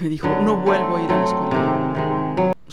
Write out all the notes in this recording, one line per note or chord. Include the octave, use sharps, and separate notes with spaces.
D3 F#3 B3
F#3 A3 C4
F#3 A3 C4
C3 D#3 G#3
C3 D#3 G#3
F#3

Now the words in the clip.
me dijo, no vuelvo a ir a la escuela, ¿eh? O